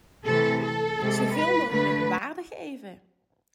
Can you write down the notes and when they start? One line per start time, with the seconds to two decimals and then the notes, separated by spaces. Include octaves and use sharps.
0.26 C3 E3 A3 A4
0.63 A4
0.99 C3 G#3
1.36 B4
1.72 D3 A3 B4